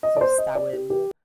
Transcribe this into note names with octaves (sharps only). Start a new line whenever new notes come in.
D#5
D5
C5
D#5
D5
G4
G4